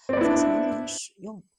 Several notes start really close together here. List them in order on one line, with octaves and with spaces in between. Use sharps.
C4 D5 B3 E4 D4